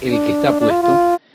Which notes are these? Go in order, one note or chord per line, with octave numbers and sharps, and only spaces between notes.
D4
D4
F4
F4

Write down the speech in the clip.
el que está puesto,